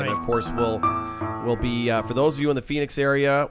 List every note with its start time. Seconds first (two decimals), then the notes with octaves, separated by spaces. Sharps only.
0.08 E2 C#6
0.32 E6
0.46 E2
0.58 E6
0.83 A2 D6
1.21 A2
1.59 A2
1.97 A2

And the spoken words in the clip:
Right. And of course, we'll we'll be uh, for those of you in the Phoenix area.